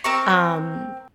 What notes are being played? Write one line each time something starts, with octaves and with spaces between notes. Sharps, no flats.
C4 A#4 C#6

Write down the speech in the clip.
um